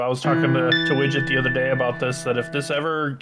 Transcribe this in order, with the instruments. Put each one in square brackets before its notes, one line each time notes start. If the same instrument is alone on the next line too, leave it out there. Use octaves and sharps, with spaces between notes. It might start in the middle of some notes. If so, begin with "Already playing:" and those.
[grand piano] E3
[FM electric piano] A6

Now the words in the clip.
I was talking to, to Widget the other day about this, that if this ever,